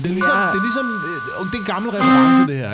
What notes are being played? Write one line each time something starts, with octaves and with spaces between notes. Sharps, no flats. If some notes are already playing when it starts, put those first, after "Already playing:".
C6 D6 F#6
C4 C6 D#6 C7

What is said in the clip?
Det er ligesom, Ja. det er ligesom øh, det er en gammel reference det her.